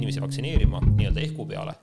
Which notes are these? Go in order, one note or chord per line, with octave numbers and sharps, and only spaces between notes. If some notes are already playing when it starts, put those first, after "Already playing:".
Already playing: C#3
D#3
C#3
A#2
G#2
C#3
D#3